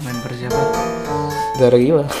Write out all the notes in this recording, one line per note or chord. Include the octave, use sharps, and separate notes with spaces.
D5 G5
A1 A2 A3 A#3 A#4 C6
E3 F3 A#3 G4 D#5
F#2 D3
A4 C#5
G5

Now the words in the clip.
member siapa Zara gila,